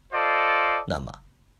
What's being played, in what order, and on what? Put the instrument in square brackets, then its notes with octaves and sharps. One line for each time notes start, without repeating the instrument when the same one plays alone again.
[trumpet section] F4 A4 C5 D5 D#5